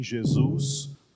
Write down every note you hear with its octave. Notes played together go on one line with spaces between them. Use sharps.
C3
A2
C#3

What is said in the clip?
Jesus,